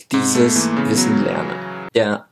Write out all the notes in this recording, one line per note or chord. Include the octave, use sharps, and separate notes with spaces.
G#2 C4
A3 B3
E3 A#3
C#3 B3
F#3 B3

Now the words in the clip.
dieses Wissen lernen? Der